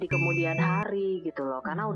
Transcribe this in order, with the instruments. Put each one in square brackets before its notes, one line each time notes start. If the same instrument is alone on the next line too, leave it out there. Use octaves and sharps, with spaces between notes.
[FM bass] C#3 [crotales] D7 E7
[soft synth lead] E3